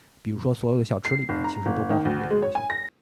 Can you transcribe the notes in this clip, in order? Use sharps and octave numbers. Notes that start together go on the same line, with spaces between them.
C7
F1
A#5
F#1
D#3
D2
G#3
C#5
G#5
A#6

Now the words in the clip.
比如说所有的小吃里面，其实都包含这个东西。